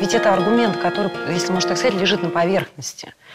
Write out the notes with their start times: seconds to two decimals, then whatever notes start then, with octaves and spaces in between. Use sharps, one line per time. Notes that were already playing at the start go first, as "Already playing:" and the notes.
Already playing: F3 G#5
0.12 A#3 D#5
0.33 A#3
0.39 G#5
0.53 A#3 F5
0.66 G#5
0.73 F3
0.94 F3 G#5
1.14 A#3 F5
1.35 F3 F5
1.55 F3 D#5
1.76 A#3
1.96 A#3
2.17 F3
2.37 A#3